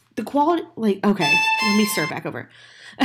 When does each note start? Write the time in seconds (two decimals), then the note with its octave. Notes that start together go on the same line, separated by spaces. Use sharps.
1.21 A5
1.59 C6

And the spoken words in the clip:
the quality like okay, let me start back over.